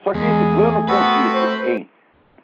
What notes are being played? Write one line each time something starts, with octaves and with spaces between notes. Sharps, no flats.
E2 G#3 G#4
A3
B3 C4 F#4 A4 B4
C5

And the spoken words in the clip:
Só que esse plano consiste em